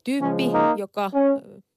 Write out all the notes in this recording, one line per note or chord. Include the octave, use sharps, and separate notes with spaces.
C#3 F3 G#3 C#4
A#3 D#4
C#4